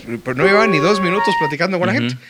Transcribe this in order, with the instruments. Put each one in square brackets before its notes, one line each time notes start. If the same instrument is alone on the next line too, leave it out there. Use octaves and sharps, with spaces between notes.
[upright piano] G4 [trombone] C#5
[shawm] A#5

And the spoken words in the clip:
Pero no llevaba ni dos minutos platicando con la gente.